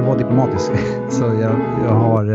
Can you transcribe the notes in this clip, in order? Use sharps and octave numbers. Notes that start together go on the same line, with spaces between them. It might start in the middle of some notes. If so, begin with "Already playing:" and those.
Already playing: C#3 E3 G#3 B3 D#5
E4
D#3 A3 F#4
G#4
B4
B2 G#3 B3
B2 A3
B2 A3 G#4
G#4
E4
D#3 F#3 B3 E4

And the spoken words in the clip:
att vara diplomatisk, så jag, jag har